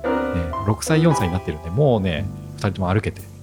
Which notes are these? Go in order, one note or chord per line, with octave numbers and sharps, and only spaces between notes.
B3 C4 D4 A#4
C6
E3 B3
G4 G#5 B5